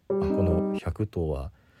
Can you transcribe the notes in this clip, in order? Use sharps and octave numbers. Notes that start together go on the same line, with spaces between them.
G3
D#4
G3